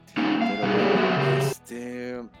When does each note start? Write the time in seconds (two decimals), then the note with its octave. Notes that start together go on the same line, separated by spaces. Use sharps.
0.17 A#3 C#4 D#4
0.42 F5
0.63 B2 G3 D#4 G#4
0.79 G3 A#3 G4 G#4 C#5 D#5
0.95 F#3 B3 F#4 A#4 E5
1.16 C#3 G4